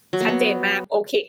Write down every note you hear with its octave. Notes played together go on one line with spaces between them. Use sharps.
F#3
A#3
B3